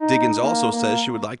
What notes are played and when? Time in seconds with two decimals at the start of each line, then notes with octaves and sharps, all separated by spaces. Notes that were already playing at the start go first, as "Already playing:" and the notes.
Already playing: D#4
0.39 A#3
0.72 A#3